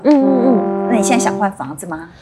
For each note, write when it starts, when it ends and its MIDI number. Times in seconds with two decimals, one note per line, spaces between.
0.23 1.45 55
0.23 1.41 65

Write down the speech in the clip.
嗯嗯嗯。那你现在想换房子吗？